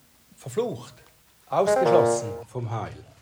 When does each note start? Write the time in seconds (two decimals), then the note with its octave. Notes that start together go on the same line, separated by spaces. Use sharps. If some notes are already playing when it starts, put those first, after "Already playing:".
1.67 G#3
1.76 C4
1.85 A#2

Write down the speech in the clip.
verflucht, ausgeschlossen vom Heil